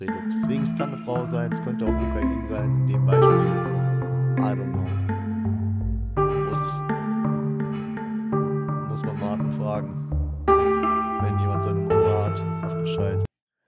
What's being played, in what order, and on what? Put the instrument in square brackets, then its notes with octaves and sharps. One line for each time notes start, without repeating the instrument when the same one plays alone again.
[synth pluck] A3
E3
E4
E3
A3
[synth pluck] C2 [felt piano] E4
[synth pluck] C4
C3
C3
[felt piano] A4
G4
[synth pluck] F3 [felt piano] F4
[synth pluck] C3
C3
C4
G2
A3
G2
A1
[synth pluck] D3 [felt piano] G4
[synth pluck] D3
A3
D3
A3
A3
[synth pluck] D3 [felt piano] G4
[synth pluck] D3
A3
D3
D3
D2
[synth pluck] A3 [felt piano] G4
[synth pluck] E4
G2
E3
[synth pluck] G2 [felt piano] A4
[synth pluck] E3
E3
G2